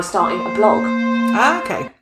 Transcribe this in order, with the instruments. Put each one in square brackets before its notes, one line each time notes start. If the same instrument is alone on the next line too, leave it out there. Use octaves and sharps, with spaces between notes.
[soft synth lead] A#3 [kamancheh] C5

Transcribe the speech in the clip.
starting a blog. Ah, okay.